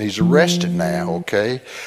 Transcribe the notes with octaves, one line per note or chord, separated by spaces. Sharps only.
F3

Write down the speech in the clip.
he's arrested now, okay?